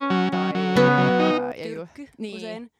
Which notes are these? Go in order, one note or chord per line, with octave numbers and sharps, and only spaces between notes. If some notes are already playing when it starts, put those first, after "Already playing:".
Already playing: C#4
F#3
F#3
F#3
C#3 B3
F#3
D#4